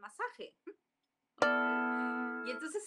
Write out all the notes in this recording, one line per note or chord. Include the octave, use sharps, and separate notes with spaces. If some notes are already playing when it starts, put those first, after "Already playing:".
B3 E4 A4 D5 F6